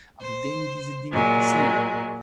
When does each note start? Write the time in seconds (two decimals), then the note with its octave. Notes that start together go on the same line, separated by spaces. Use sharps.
0.21 C5
1.12 A#2 F#3 G#3